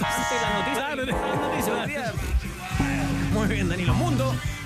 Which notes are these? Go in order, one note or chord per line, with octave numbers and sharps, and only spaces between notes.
D#5 F5 G#5 A#5 B5 C#6
F2 G#2 E3 F3
G1 C#4
D2 B2